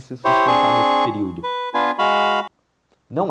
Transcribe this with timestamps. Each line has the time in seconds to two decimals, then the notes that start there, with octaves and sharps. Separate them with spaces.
0.25 E4 G4 C5 C#5
0.47 C4 D4 G#4 C#6
1.43 B4
1.74 B3 D4 F4 B4 G#5
1.99 G#3 F#4 F5 B5